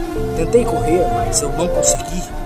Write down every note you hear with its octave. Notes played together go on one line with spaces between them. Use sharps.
C#2 B2 G3 C4 A4
A#4
C5
D5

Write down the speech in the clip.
Tentei correr, mas eu não consegui.